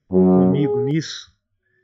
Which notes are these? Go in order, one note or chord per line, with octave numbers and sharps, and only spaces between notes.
F#2
G#4